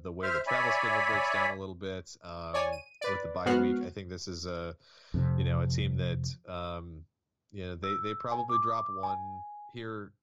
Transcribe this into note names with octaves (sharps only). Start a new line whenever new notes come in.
C5 E5 F6
C#5 D5 E5 G#5 B5
C#5 D5 G#5
D#7
B4 D5
G#2 B3 F#4 F6 F#6 C7
F2 C3
E6
G#5
D6
G#5